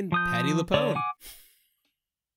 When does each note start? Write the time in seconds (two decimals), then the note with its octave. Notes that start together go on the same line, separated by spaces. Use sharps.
0.12 F3 D#6 G6
0.74 D3 C#5 D5
0.95 F#5 G#5 D6